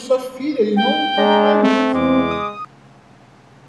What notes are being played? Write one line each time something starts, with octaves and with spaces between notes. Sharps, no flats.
G5
G#3 D4 A#5
A3 C4
E2 G#3 D6
D#6